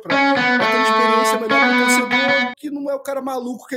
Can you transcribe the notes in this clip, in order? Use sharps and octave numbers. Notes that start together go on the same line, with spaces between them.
C#4
B3
A3
C#4
B3
B3
B3